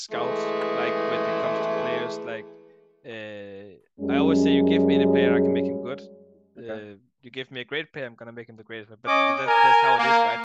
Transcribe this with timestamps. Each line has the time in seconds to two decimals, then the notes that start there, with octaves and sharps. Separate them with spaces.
0.11 E3 G#3 A3
3.99 F#2 G3 G#3 C#4
9.08 C#4 D#5 D6
9.47 A#4 G#5
9.98 A#3